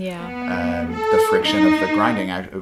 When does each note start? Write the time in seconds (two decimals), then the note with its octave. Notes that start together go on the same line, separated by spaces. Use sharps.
0.20 B3
0.91 A4
1.43 D#4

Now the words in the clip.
Yeah. Um, the friction of the grinding